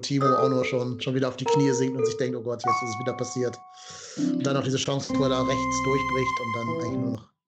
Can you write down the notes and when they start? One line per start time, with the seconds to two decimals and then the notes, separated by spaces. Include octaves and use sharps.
0.21 G#4 C#5 D#6 E6
0.39 A4
1.46 A#4 A#5
1.99 A4
2.64 F#5 C#6
4.17 D3 F3 F#3 C4 D4 E4
5.10 B1 C4 C6
6.68 E3
6.88 C3 G3